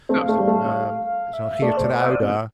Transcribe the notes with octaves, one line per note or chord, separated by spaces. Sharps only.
A3 C4
F5
A3
G3
A3
F5
E5
E5
A3 D5
C5
D5
C5
D5